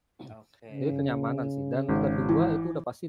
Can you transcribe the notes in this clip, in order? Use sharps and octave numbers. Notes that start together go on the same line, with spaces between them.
C#3
G#1
E3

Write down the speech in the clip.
Jadi Oke. kenyamanan sih. Dan kedua itu udah pasti